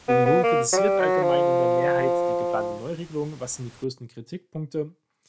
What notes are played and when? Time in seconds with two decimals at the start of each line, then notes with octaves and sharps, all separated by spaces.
0.08 B3
0.26 B3
0.43 A#3
0.73 F#3
0.77 G3
1.00 F#3
1.23 F3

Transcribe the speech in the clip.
Die Union kritisiert allgemein in der Mehrheit die geplante Neuregelung. Was sind die größten Kritikpunkte?